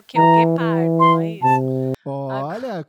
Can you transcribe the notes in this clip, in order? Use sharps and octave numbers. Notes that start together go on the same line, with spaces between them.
E3 A#5
E3
C6
C3 A5